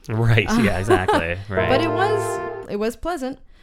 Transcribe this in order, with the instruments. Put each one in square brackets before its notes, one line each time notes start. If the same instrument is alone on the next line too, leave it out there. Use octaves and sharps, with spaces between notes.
[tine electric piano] A2 [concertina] F4 [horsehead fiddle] G4 A4 [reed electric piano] A#4 E5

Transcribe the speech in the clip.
right yeah exactly right But it was it was pleasant.